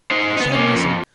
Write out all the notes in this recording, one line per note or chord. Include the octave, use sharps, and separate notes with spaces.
D#4 C5
B3 D#4
A#3 C#4
F2